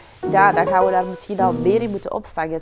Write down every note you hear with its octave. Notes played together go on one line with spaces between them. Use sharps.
D#3 A#3 F#4
A#4
G#4
C#5
B4
B2 A#3